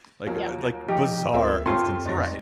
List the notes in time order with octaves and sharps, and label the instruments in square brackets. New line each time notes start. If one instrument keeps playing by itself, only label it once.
[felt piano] D#2 F#3 A#3 [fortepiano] F3
[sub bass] F3 [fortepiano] D#4 [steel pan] G4
[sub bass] D2 [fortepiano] A#3 C4 F4 [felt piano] C5 E5 E6
[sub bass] F#2 [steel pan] C4 F4 [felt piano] G4 A4 A5 [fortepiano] C#5 C6
[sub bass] F2 [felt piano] D4 A6 A#6 [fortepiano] D#4 C#5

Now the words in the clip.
like Yeah. uh, like bizarre instances. Right.